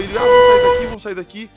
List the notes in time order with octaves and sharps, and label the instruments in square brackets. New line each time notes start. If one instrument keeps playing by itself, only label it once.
[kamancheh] B4 B5